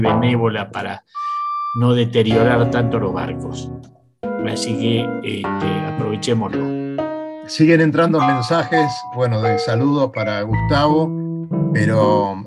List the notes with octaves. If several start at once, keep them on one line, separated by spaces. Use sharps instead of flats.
F2 A2 E3
D6
D#2 B2 G3 C#4 F5
G#3 A#3 B4 F5
B3 E4
C#4
A#3 B4 F5
G2
D#3
C#3
D#4
F#5 A5 C6 D6 D#6
F#5 B5
A#4 F#5 G5
E5 C7 C#7
A#1 A2 E3 A#5 B6
E3 E4
D3 D#3 F3 G3 E4
E3 A#3 D4 F#4